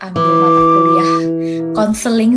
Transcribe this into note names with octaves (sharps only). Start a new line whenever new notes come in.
E3 D6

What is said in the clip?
ambil mata kuliah konseling